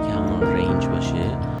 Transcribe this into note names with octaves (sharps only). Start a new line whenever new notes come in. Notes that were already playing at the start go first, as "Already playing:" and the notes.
Already playing: D2 D#4
D2
C3 A#4
C3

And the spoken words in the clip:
که همون رنج باشه